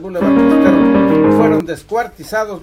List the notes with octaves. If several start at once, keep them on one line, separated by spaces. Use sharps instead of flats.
G3 C#4
A#3
D#4
G3
A#3
G3
D#3
G#2
D#3